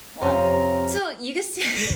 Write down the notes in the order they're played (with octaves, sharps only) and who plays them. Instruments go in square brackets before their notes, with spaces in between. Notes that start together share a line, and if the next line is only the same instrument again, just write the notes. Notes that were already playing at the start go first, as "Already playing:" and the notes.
[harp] F2 [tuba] C3 [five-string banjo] C#4 C5 [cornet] A#5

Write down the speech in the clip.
喂，就一个线，